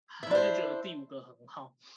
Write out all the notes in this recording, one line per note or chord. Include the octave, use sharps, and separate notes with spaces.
D4 E4 C5 E5